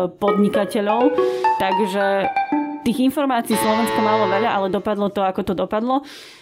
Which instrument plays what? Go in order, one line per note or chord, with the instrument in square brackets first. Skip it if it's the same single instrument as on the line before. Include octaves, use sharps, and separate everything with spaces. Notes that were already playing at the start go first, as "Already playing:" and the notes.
[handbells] G#4
C#5
G#5
B4
F#4
A5
A#5
F#6
G5
G5
D4
[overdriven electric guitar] A4 C#5